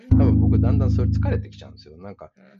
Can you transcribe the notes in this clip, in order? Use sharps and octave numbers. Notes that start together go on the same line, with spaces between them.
D#2 G#2 C4